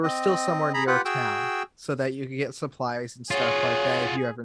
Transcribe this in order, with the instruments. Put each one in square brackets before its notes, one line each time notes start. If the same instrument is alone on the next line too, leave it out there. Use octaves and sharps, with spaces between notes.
[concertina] C4 D#5
G#4 A#5 B5
F4 G4 B4 F#5
F#4 G#4 G5 E6
[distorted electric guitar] F4 F#4 [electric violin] G#4 [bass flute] C#5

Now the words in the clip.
were still somewhere near a town so that you could get supplies and stuff like that if you ever